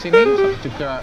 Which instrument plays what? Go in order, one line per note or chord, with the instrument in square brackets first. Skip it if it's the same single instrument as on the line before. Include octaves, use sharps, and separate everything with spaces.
[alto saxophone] A#4
G#4
G4